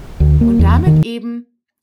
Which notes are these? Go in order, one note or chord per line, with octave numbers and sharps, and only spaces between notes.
D2
A#3
E2
D#3